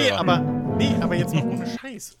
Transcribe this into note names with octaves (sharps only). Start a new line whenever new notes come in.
G#1 D3 B3
F1 G#2 F3 A3 A#3
B2 A#3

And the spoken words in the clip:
Nee, aber, nee, aber jetzt mal ohne Scheiß.